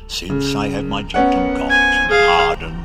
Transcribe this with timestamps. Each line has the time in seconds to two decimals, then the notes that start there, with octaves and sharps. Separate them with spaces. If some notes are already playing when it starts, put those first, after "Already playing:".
0.30 C#3
1.14 B3 C#4 F#5
1.70 G#5
2.09 G#4 F5